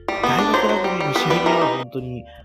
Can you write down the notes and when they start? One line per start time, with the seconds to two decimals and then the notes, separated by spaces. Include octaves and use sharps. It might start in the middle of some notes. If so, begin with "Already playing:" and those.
0.08 G3
0.23 B3
0.39 D4
0.54 F#3 C5
0.69 F#3
0.84 G3
1.00 G3
1.15 B3 B4
1.30 G3 B4
1.46 E3 A#4
1.61 D#4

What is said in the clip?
大学ラグビーの試合には本当に